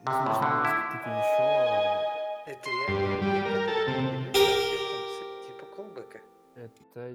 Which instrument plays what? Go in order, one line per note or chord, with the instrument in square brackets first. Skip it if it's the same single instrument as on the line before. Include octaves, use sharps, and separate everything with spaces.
[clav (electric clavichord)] C3
A2
D3
E4
[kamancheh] D#5 G#5
[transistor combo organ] C6
G2
G3
A#4
A4
C3
[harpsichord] G4 A#4